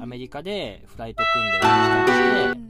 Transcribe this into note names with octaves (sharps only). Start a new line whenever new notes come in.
E5
A2 F#4 A5 F#6
B3 G4 F#6